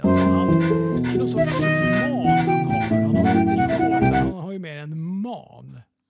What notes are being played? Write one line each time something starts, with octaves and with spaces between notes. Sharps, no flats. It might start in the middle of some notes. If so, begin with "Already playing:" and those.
F#2 C5
F#2
E3
A4
B2
F#4
D#3 E5
D#5
C5
D#3 D#5
B2
B2
E3 F#5
F#4 G5
A2 G5
A2 E5
F#2 E5
F#5
E4 G5
G5
C3 F#5
E5
E4 F#5
F#5
C2 G5
F#5